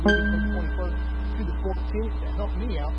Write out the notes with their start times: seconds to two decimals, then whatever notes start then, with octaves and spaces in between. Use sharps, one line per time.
0.05 G#3 G6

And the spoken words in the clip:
moving from the 21st to the 14th to help me out.